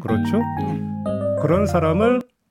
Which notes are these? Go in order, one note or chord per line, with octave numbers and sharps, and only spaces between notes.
G2 D#3 G3 A#3 G5
A#5
A#5
G2 D#3 G#3 C4 G#5
G#2 G3 C4 D#5
D5
C5
F2 D3 F3 D5
F5
D5
G3 A#3 C5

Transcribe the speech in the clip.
그렇죠? 네. 그런 사람을